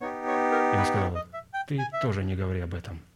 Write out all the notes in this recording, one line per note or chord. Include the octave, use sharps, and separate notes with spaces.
B3 D#4 G4 C#5
C#5
A#4
B4
C#5
D#5
E5
G5
G#5
E5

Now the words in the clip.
И он сказал, ты тоже не говори об этом